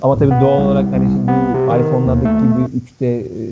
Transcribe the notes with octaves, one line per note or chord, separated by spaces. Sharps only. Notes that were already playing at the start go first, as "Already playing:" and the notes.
D1
B3
C2
C2
B3
C3
D#3
D#2
A3